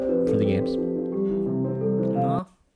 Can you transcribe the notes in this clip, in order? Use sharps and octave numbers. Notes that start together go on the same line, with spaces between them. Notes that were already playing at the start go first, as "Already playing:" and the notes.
Already playing: C4 G4 C5 D5
F3 B4
F3 A4
G4
C4
F3
F3
G3 G4
E3
C3
C4
G3 A4
E3 C5
C3 F5